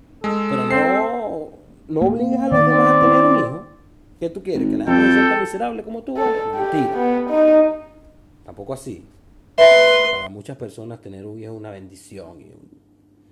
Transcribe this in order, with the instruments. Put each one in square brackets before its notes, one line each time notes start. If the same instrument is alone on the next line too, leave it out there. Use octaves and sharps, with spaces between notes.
[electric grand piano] G#3 [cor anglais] A4
[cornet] C4 [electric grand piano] C7
[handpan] A#3
[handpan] D#3 [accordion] D5
[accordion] C4 D5
[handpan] E4
[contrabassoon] G#1
[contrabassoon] F2 [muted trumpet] A4 [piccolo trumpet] G5
[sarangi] A4
G4
B3
D#4
[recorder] B4 [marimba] E5 [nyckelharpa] C6